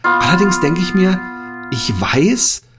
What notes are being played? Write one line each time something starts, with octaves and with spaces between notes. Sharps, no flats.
B3 F4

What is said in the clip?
Allerdings denke ich mir, ich weiß